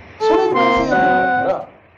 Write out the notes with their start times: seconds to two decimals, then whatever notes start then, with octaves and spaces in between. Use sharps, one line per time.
0.22 A4
0.56 A#3 C4 C6
0.91 F#3 F#5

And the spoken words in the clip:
それぐらいせえへんかったら